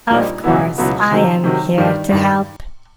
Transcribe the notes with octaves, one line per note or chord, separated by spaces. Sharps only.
A#1 A#2 G3 A#3 D#4
C#2 B2 F#3 B3 E4
C#2 B2 F#3 B3 E4
C3 D#3 F#3
C3 D#3 F#3
G2 D#3 G3
G2 D#3 G3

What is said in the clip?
Of course, I am here to help.